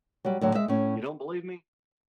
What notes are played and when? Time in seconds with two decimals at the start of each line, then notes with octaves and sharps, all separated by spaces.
0.25 F#3 G3
0.41 A2 D3 F#3
0.54 G#3 E5
0.68 A2 C#4